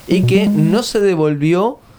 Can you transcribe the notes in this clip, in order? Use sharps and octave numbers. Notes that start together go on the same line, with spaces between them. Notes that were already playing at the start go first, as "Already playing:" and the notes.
F#3
B2
G3
G#3